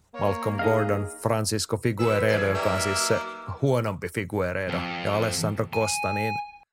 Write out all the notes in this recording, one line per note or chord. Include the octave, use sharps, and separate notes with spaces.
A#3 C#5
D#4 G#4 D#5 F5
F3 B3 B4 E6
E3 G#4 D5 E5
F#3 A#3 D#4 E5
F2
G#5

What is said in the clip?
Malcolm Gordon, Francisco Figueredo, joka on siis se huonompi Figueredo, ja Alessandro Costa, niin